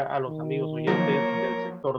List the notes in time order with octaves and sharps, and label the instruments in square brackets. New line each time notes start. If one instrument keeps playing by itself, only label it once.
[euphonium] D#3
[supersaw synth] F3 F#3 [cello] A#3 C#5 [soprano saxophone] A#4